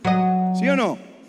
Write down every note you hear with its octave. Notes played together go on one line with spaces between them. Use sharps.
F#3 D#5